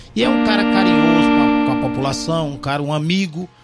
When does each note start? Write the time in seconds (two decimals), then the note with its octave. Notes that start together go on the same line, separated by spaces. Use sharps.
0.21 A#3 D4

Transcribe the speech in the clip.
E é um cara carinhoso com a, com a população, um cara, um amigo,